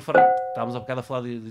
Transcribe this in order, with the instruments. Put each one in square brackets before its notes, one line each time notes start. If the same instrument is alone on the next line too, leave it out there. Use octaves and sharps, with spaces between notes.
[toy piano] C5 F#5